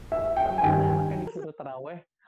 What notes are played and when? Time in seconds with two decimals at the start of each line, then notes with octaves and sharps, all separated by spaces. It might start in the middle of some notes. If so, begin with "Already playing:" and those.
0.12 E5
0.37 G5
0.58 G#5
0.63 G2 D#3 G5